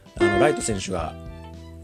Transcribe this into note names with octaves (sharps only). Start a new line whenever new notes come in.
F4